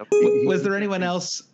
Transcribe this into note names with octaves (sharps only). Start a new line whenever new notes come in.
G#4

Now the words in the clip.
was there anyone else?